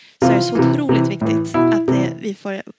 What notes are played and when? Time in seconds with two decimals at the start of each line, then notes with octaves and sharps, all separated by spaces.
0.22 C3 E3 F4
0.55 C3 E3
0.89 C3 E3
1.21 A2 E3
1.54 B2 E4
1.88 C3 E3